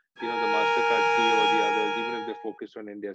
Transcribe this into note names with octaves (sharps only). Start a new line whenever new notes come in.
A#4 G#5